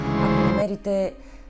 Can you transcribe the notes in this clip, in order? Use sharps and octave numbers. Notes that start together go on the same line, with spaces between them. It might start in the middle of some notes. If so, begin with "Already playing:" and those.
Already playing: D2 C#3 E3 G#3
C5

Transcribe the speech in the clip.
ако намерите